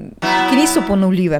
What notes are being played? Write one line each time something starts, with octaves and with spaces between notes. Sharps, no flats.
F#3 B3 E4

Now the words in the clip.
ki niso ponovljive.